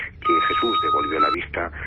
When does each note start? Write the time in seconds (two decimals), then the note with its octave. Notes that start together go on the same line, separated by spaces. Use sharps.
0.25 D#6
1.19 E6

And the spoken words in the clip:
que Jesús devolvió la vista